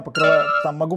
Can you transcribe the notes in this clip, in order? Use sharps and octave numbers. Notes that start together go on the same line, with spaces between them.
D5 E6 F6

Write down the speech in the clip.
покрываю, там могу